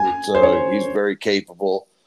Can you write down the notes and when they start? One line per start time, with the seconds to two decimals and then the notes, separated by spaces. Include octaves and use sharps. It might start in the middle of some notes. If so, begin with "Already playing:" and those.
Already playing: G#5
0.35 C5
0.43 C#5
0.53 C5